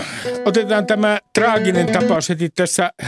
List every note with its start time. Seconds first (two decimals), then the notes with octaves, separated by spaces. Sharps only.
0.25 B3
1.37 A3
1.56 A3
1.75 B3
1.88 A3
2.00 B3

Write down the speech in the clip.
otetaan tämä traaginen tapaus heti tässä